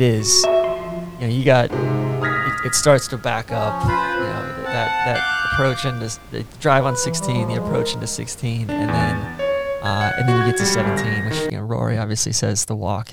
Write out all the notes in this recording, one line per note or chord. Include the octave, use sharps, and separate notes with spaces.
F#4
E5
F3 C6
G#2 C3
D#6 F6 G#6 A#6 B6
F3 C#4
F4 B4 C5 B5
C4
F#5 A5
F5 D6 F#6 G6
D6
B4
E3
G3
F3
G#3
A#4
D4
E2
A6
C#5
G#6
F#5
F#4
G#6
G3
G1
A#6
D#3